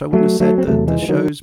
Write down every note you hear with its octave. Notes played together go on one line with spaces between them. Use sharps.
F#3 A3
F#3 A3
C4
E2 C3 F#3 A3
E3 G#3
E3
D#3 F#3